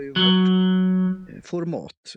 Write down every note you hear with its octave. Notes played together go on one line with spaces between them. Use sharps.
F#3